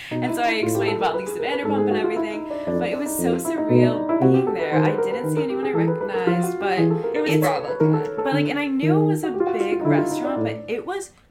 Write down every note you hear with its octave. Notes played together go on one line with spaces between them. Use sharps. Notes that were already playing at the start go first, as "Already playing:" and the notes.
B2 D#4
E4
E4
A2 F4
G4
A4
A#4
B4
G#4
A#4
B4
G#2 A4
G#4
F#4
F4
E4
D#4
D4
F2 D4
D4
D4
D#4
F2
F4
E4
D#4
B2 D#4
D4
D#4
E4
C3 F#4
G4
A4
B4
D#3 C5
B4
A#4
B4
D#3 B4
A#4
G4
G#4
E3 A4
B4
B4
A#4
F3 F4
F#4
G4
E3 G#4
A4
A#4
A#4
D#3 A4
C#5
B4
B4
D#3 A#4
A4
A4
D3
D#3
F#4
G4
F4
F#4
F4
F4
D#4
D3 E4
F4
D#4
D4
A2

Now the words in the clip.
And so I explained about Lisa Vanderpump and everything, but it was so surreal being there. I didn't see anyone I recognized, but it was it's- Bravo Cod. but like, and I knew it was a big restaurant, but it was